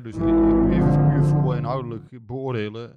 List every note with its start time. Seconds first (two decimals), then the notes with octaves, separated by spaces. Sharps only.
0.14 G#1 G#2 E3
0.73 D3 F3